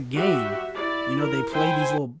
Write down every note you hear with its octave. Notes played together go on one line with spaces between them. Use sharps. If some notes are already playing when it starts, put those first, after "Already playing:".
G3 F#4 G4 E5
E4 D5
A#4
E4 C5 G5 G#5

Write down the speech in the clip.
game. You know they play these little